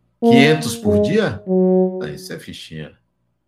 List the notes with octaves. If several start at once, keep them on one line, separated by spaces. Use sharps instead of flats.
A#3
G#3
F#3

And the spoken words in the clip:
500 por dia? Ah, isso é fichinha.